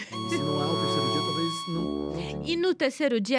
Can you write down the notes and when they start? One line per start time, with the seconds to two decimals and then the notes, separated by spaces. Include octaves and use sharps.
0.12 A2 F#3 C#6
1.73 D2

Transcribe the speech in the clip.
e se não há o terceiro dia, talvez não, não te E no terceiro dia